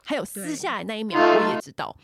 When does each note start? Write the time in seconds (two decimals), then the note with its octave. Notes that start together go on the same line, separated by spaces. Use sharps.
1.11 F4
1.14 D#4
1.17 A3